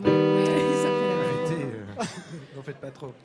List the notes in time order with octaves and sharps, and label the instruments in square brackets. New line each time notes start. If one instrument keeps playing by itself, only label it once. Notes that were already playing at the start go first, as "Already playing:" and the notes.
[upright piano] D#3 G3 [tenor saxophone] B3